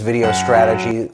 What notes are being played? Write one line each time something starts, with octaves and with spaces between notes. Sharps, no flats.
F#2 F#5
F#3